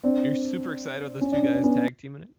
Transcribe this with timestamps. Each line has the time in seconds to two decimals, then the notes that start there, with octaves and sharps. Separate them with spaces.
0.04 C4 D4
1.21 C#4
1.32 D4
1.42 C#4
1.54 D4
1.63 B3 C#4